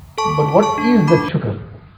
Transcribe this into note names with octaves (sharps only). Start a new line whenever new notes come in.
A4 A5 C#6
A4
A5 C#6
D4
D4 B5 D6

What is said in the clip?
but what is that shukr?